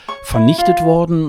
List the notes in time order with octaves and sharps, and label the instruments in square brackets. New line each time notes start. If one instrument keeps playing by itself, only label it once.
[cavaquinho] C#5 C#6
E4
F4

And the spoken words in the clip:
vernichtet worden.